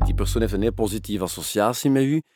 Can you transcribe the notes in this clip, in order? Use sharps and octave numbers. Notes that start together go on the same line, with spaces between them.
F#1